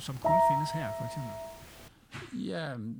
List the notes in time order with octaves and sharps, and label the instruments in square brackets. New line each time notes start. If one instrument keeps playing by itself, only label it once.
[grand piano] E5 A#5